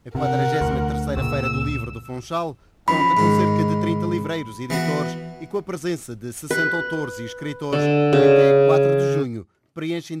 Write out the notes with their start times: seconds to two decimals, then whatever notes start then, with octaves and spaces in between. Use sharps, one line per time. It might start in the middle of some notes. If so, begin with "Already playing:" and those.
0.15 C3 A#4 F#5
0.61 D2
1.17 C#2 A#2 E6
2.88 F#2 F3 B5
3.17 G#2 D#3
4.70 E3 B3 F#4
6.51 B4
7.73 D3
8.13 C#3